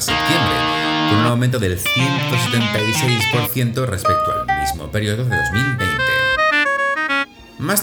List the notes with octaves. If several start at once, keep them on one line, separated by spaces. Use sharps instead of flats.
D#3 A#3
D5
F3
D3
F3
B3
G#3
B4
D#3
G#4
A4
D3
D#5
G4
G#5
G4
A4
C5
D#5
D4
C#5
C#5
D#4
C#4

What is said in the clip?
septiembre, con un aumento del 176% respecto al mismo periodo de 2020. Más